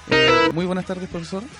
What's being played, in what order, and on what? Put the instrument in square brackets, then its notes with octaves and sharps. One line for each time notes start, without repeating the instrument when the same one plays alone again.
[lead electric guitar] D#4 [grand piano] A#4
[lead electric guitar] E4 [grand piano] B4